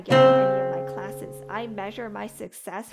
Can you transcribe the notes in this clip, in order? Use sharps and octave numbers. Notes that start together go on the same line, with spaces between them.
C#3 C4